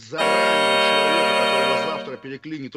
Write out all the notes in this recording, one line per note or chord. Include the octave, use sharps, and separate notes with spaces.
G3 A#3 C#5 D#5